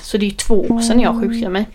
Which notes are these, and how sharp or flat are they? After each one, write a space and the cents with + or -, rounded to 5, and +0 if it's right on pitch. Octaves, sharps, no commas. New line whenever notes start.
A#3 -15